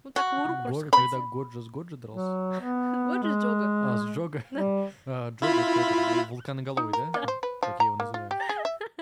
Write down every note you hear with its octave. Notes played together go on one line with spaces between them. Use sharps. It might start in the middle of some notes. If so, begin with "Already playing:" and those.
F#4
B5
F#3
B3
G#3
G3
E4 F4 B5
D#4
A#4
A#3
C5
B4
F3
A#5
A#3
F4
G4
G#4
E5